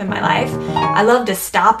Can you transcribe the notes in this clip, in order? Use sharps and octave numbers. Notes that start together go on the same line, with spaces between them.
G#2
D#3
D#2
D#2
D#3
A#5
D#3 G#5 C#6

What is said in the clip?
in my life i love to stop